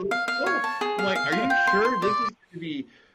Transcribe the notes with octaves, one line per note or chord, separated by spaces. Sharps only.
F5
F5
C#5
A5
G#4
F5
F5
F4
G5
C6
C6
D5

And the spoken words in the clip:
Let's go." I'm like, "Are you sure this is gonna be?"